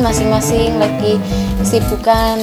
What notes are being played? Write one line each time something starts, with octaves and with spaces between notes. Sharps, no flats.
D3
C3
D3
C3
D3
D#3
C3
G#2
G2
F2
G2
G2
G#2
B2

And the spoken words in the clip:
masing-masing lagi kesibukan